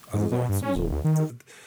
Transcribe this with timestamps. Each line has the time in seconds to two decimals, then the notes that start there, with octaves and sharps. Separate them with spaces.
0.14 G#2
0.32 B2
0.49 G2
0.62 C#4
0.76 D1
0.92 D2
1.04 D#3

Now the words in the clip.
Also auch so, so